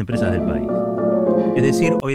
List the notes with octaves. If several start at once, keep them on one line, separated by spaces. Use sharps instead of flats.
A#2 F#3 A3 D5
D#5
A#2 F#3 A3 E5
A#2 F#3 A3 D5
A#2 F#3 A3 D5
C#5
A2 F3 G#3 C5
A2 F3 G#3
A2 F3 B4